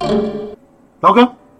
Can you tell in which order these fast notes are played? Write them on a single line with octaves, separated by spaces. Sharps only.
F4 D4 C#4 G#3 G3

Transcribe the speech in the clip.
Okay.